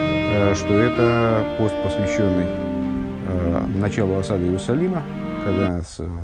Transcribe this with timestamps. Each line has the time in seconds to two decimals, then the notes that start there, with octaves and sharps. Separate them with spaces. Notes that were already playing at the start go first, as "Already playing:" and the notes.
Already playing: F2 C3 D#3 G3 C4 D#4
0.59 D#2 D#3 A#3 D#4
0.97 F4
1.34 D4
2.10 F2 C3 G3
3.60 D3 G3 A#3
5.11 A2 F3 A#3 D#4